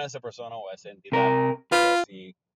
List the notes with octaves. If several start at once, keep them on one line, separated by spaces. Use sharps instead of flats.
C3 A#4
F4 B4